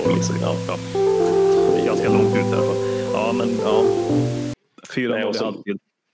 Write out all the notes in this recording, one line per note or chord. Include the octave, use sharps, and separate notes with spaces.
A2 F3 C4 B4
G4
A4
F4
G4
G4
F4
A2 G3 B3 G4
B4
C5
B4
A4
G4
F4
F4
B2 B3 D4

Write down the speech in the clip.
Och liksom, ja. Ja. Ganska långt ut i alla fall. Ja, men ja. 4-0 i halvtid.